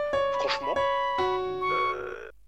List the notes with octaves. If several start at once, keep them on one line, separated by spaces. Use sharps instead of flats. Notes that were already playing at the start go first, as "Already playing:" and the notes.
Already playing: D5
C#5
B5
A5
B5
C#5 B5
F#4
C#6